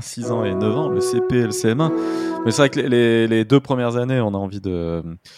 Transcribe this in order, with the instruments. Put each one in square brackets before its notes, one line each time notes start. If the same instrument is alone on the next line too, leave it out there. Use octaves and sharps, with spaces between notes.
[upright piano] B2 B3 E4 [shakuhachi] F#4
[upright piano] F#3 B3 F#4 A4 [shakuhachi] E4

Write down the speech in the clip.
6 ans et 9 ans, le CP et le CM1. Mais c'est vrai que les, les, deux premières années, on a envie de,